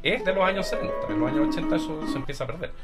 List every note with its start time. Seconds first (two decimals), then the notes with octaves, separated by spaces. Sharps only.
0.19 A4
0.30 B4
0.45 D#5
0.60 D#5
0.74 C#5
0.89 B4
1.09 D#4
1.27 D#4
1.48 C#4
1.62 D#4
2.02 D#4
2.07 C#4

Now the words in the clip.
Es de los años 70, en los años 80 eso se empieza a perder.